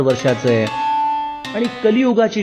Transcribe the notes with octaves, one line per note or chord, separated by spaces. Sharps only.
B3
C4
C#4
C#4
D4
C4
B3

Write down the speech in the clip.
वर्षाचं आहे. आणि कलियुगाची